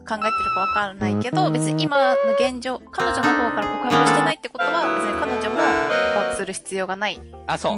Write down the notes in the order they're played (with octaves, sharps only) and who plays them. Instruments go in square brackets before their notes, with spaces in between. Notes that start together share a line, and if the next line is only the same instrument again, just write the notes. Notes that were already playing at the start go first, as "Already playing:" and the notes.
[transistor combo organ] E6
G#2
D#3
C#5
[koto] A#3 C4
D4 D#4 A4
G#4
D#3 A#3 B3 C#4 D4
G#3 A4 A5
[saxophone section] F3 A3 C4 B4 F5
A#2 D3 F#3 B3 E4
B2 A3
D3 E3 A#3 D4 E4
F#3 A#3 C4 F#4 B4 D#5